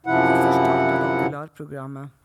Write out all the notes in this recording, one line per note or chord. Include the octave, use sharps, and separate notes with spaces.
F#2 C3 F3 E4 F#5